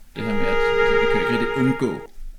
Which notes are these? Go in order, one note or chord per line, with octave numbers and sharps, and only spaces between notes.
G#4 A#4